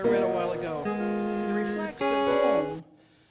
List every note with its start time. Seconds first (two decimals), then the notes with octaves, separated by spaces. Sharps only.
0.04 A#2 D#3 A#3 B3
0.85 G#3 G#4
1.00 F4
2.01 C#4 G#4
2.26 D4 F#4 B4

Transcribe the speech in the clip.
read a while ago. And he reflects that home